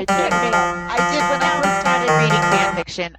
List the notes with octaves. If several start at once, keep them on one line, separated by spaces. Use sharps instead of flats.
G3
F3
F3
F3
F3
F3
G3
F3
D#3
F3
F3
G3